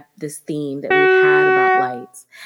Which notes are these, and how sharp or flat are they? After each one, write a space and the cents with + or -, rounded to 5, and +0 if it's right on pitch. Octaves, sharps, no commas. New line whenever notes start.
F#4 +25